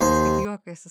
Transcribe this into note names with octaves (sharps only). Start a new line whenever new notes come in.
D#2 C5